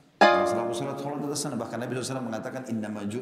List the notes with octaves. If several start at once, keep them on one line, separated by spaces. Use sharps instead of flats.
F4 D5 D#5 F5 G#5